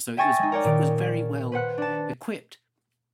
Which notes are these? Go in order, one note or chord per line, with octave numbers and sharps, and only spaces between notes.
E5 G5 G#5 C#6 A6 A#6
G#3 D#4
A#4 C#5 D5 G5
A#2 D#3 D7
B4 C5 F#5 F#6
D4 A5